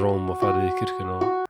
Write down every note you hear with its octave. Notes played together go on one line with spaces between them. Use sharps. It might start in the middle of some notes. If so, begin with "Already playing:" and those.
Already playing: F#4
F#4
F#4